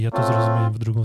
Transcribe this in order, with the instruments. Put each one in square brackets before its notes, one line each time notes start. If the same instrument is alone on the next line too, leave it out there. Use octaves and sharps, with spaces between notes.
[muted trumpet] A3 [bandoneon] C4 F4 [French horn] C#5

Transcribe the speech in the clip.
ja to zrozumiałem w drugą